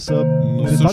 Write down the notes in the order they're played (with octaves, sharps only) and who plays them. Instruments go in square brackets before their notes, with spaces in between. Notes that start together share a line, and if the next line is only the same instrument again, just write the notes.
[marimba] C3 D#3 A#3 C5
C3 D#3 A#3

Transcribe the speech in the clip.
са. Но нали, това,